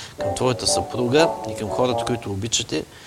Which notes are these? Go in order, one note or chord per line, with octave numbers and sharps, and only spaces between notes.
D3 G3 C4
F#2
D3 G3 C4
A2
F#3 A3 D4
A2
F#3 A3 D4
A#2